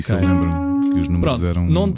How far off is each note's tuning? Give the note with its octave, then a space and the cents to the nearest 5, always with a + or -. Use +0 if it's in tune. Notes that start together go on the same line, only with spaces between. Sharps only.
C#4 +15